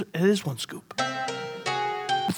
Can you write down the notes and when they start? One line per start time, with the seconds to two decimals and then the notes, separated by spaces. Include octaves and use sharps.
0.98 C4 E5
1.28 A#4
1.66 F#4 G#4
2.09 G5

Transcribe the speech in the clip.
it is one scoop. But